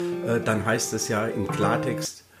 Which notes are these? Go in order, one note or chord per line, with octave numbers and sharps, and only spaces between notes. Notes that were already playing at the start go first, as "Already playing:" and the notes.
Already playing: F3
G3
C3
G4
G4
B4
D3
D#3 C5